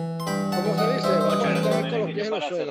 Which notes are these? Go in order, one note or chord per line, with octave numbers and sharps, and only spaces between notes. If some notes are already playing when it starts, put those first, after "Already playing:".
Already playing: E3
C6
G2 G5 B5
F#5 A5
E3
D#5 F#5
G2 C5 E5
C5
B4 D#5
A1
B4
C5
G4 B4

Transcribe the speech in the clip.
¿Cómo se dice? Vamos Muchas a estar gracias, con los pies en el para suelo.